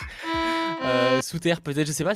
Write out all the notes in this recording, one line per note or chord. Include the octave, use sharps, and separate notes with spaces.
E4
C4